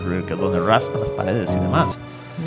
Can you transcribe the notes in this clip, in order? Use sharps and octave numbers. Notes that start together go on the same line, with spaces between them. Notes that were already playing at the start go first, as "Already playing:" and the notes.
Already playing: F#2 C#3 G#3
G#4 C#5
G#4 C#5
G#4
B4
G#4 C#5
C#5 F#5
F#2 C#3 F#3 D#5 G#5
F#5 B5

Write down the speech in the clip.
donde raspan las paredes y demás.